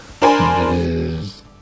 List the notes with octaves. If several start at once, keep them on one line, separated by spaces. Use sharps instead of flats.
D4 A#4 C5 G#5 B5